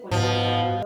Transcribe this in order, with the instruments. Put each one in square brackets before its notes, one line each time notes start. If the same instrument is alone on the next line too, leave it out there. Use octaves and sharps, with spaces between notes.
[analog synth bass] G#2 [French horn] B2 [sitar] F3